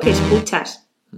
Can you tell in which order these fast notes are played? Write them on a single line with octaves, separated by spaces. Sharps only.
D#3 E2 G3